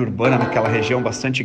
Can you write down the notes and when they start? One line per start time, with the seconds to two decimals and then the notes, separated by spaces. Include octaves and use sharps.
0.25 D#3
0.33 E3
0.41 F3
0.65 D3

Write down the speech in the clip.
urbana naquela região bastante